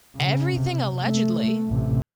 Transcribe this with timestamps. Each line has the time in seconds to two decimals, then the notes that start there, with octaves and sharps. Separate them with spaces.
0.16 C#3
0.56 C3
1.03 A3
1.68 A1 C3